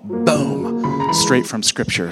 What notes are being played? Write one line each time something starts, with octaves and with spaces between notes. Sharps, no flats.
F#3 A#3
C#3
F#3 A#3
C#3 B5
A#5
E3 G#3 B5